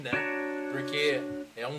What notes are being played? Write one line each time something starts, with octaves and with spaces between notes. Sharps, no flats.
D4 F#4 C#5 A5 A#5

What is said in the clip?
né? Porque é um